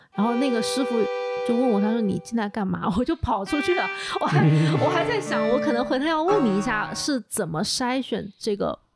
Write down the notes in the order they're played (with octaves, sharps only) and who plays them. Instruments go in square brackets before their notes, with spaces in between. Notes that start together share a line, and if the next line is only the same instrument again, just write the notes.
[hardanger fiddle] G4 B4
[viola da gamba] G4
D#3 D4
[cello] C3 A4
A3 D5
[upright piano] D#3 F#4 C#5 E6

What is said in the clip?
然后那个师傅就问我，他说你进来干嘛？我就跑出去了。我还我还在想，我可能回头要问你一下，是怎么筛选这个